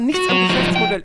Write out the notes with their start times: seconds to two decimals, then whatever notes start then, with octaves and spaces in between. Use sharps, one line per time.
0.14 F#4
0.29 F#3
0.49 F3 G3 D#4 F4
0.76 G5